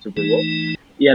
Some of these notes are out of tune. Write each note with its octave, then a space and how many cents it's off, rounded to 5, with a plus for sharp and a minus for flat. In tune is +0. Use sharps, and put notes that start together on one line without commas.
E3 +0 A3 +15 D#4 +0